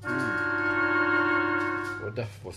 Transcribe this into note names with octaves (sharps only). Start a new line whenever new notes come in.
D4 D#4 F4 F#4 C#5 F6